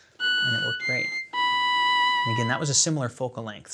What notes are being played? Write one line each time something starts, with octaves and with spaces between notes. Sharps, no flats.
F#6
C7
B5